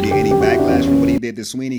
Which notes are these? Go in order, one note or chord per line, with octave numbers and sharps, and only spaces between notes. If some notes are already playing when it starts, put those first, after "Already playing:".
Already playing: F#2 G4
D3 G4
F#2 G4
F#4
D3 E4
D4
E2 C#4
C#3 E3 C#4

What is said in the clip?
be any backlash from what he did to Sweeney?